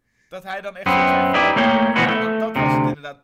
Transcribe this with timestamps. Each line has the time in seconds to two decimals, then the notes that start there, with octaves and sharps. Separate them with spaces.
0.86 F#2 B3 C4
1.34 D#4 E4 G4 B4 D5
1.56 A3 A#3 C#5 G5
1.96 B2 E3 F3 G#3 F#4 B4
2.09 A3
2.56 D2 C3